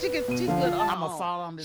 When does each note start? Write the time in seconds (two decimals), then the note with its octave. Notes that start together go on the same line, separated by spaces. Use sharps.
0.02 B4
0.28 B2 D#7
0.48 D3 F3 F5
0.65 F4
0.79 A5